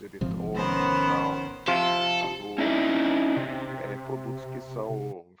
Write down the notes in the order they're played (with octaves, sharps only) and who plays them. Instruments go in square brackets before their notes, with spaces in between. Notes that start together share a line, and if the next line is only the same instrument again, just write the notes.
[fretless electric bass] G#1 C3 F3
[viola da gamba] D#3 C#4 C5 [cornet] B3
[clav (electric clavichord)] C3 F3 F4 [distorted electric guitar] A4
[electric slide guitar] C#4 D#4 E4 D5
C3